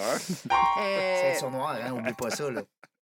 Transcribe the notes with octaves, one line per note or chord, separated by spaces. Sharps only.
G5 A#5 C6 C#6